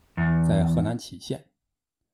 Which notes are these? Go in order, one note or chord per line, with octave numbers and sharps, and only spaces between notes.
E2